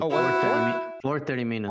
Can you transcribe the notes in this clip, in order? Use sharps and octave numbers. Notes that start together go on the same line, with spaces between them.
E4 F#4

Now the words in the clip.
Oh, was four, it four? 30, four 30 minutes.